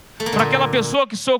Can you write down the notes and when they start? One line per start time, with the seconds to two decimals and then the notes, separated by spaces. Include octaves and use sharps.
0.20 A3
0.26 A#3
0.32 D3
0.39 A#2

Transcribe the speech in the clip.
para aquela pessoa que